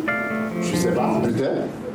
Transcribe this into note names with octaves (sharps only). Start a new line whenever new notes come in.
A3 D5 F5
A3
F3
F3
A3